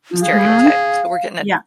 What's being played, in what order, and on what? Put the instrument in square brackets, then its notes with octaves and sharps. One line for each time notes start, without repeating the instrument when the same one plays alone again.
[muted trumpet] G#4 [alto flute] F5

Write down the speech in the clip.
Mm-hmm. stereotype. So we're getting a, yeah.